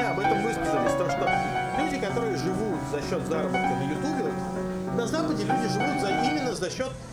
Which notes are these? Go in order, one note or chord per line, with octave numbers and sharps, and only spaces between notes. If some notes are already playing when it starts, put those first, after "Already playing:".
Already playing: C#3 F#5
E3 G5
E3
D#5
D5
C#3 C#5
F5
F#3
F#5
G5
F#3
F#5
G5
F#3 F#5
C3
D#3
C#3
F#3
F#3
F#5
C#3 G5
F#3
F#3
F#3
C3
D#3
F#3 G5
C3 F#5
D#3 F#5
G5
F#5